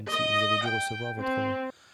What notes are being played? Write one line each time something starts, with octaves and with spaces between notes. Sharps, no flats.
D#5
G5
C4